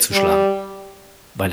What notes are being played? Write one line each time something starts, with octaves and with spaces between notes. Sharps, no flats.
G3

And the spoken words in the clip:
zu schlagen weil